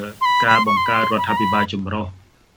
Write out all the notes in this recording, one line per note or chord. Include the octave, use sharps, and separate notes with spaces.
C6
B5
B5
C6
C#6
C6
B5
C6
B5
A#5
B5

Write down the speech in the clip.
ការបង្កើតរដ្ឋាភិបាលចម្រុះ